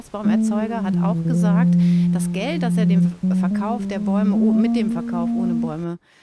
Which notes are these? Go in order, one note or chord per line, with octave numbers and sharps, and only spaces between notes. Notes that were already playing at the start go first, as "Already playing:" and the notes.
G#3
A3
G#3
G3
F3
E3
E3
F3
F#3
G#3
G3
G#3
G3
A3
A#3
A3
A#3